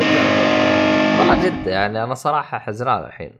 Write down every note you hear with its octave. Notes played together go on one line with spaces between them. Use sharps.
C4 D#4